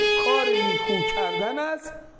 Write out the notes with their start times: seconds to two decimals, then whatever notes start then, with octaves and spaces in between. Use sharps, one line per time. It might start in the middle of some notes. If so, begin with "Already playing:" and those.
Already playing: G#4
0.54 A4
0.86 A4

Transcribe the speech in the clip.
کار نیکو کردن است